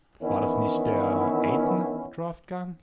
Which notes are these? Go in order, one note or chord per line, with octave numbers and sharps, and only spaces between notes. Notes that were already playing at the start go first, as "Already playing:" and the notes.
D#3 E3 B3 C#4 D4 E4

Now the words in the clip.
War das nicht der Aiton Draftgang?